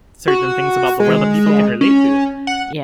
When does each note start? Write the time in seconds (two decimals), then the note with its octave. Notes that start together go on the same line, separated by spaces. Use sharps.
0.28 F#4
1.00 G#3
1.81 C#4
2.47 F#5